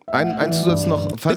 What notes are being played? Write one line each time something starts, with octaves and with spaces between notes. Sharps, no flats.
E5
A2 F#5
E5
E3
D5
G2 D5
D3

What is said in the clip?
ein, ein Zusatz noch, falls